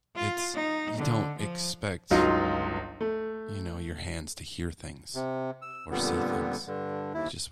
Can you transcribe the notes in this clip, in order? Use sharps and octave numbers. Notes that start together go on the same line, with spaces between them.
F4
D#4
D3
F3
G1 C#2 F#3 D#4 F4
A3
C3
E6
F2 A#2 D3 G3 B3
G2 D3
D#2 E4